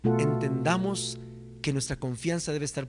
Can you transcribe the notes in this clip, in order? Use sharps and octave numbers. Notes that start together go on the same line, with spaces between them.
B2 A3 F4 F#4 A4 F#5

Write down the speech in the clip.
entendamos que nuestra confianza debe estar